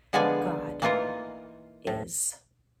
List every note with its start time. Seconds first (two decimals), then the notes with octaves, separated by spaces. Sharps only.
0.13 D3 F3 G#3 B3 D5 G#5
0.82 E3 A#3 D#4 F4 A#4
1.87 A2